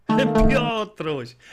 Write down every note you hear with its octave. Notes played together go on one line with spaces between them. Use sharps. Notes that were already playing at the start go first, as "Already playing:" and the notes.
D#3 A3
A#3
A3
D#3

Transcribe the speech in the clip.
Piotruś,